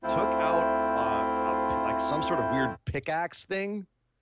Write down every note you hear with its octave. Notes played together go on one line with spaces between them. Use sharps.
D2 A3 C4 E4 F4 C5